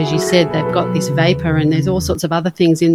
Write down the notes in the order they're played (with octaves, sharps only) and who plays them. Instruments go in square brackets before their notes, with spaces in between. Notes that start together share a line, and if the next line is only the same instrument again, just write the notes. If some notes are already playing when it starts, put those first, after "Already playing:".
Already playing: [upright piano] E4 F#4 G#4 A4
[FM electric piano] F#3
[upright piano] A4
[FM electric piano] F#3
[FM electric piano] B2 [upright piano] B4
[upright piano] A4
[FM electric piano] F#3 [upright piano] B4
[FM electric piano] F#3
C#3
E2
C#3
C#3
E2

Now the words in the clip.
As you said, they've got this vapor and there's all sorts of other things in